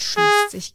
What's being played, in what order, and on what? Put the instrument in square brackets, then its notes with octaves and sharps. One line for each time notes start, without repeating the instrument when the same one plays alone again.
[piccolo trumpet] G#4